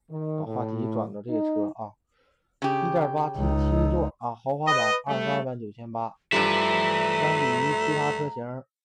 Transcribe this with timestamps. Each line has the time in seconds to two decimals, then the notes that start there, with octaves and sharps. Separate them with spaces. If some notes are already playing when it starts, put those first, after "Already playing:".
0.10 D#3
0.45 A2
1.29 D#4
2.62 C#3 G4
3.36 C#2 D#4
4.68 B4 D#5
5.09 G3 A3
6.32 G2 F3 G3 A3 B4 E5 A#5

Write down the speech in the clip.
把话题转到这个车啊，1.8T 七座啊，豪华版二十二万九千八。相比于其他车型，